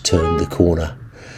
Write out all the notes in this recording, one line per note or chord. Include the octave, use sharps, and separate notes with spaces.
A4
C#5
G#4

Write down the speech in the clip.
turned the corner